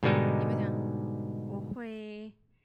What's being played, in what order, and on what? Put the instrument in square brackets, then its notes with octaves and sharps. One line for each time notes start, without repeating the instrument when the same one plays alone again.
[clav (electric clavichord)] G#2 B2 D3 G3 G#3 D#4